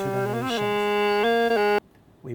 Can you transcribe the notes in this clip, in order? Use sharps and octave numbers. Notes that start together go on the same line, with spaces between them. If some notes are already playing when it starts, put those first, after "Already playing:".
Already playing: G3
G#3
A#3
C4
A#3
G#3
A#3
A#3
G#3